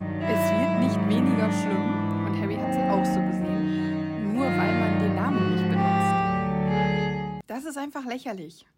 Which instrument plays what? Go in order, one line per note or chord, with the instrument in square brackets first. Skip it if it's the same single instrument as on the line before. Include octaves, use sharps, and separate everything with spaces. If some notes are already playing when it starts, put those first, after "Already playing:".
Already playing: [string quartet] G2 D#3 F#3
E4
G#2 D#3 F#3
D4
G#2 E3
D#2 D#3 F#3 C4
F#2 D#3 F#3 D#4
G2 D#3 F#3 F4
G#2 F3 F#4
G4
D2 D3 F#3
G#4